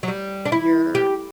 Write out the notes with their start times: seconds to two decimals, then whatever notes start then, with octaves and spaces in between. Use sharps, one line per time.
0.03 F#3
0.08 G3
0.46 D4
0.52 E4
0.95 G4